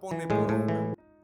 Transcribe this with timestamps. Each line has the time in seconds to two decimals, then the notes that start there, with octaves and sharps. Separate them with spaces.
0.11 E3
0.30 A2 G#3
0.49 A2
0.68 E3